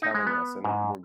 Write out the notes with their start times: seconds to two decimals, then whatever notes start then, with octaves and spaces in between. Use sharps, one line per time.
0.02 D#4
0.14 G#3
0.27 B3
0.64 G#2